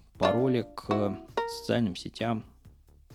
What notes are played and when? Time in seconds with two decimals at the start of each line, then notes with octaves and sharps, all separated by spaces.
0.23 D4 F4
0.91 E4 F#4
1.37 A#4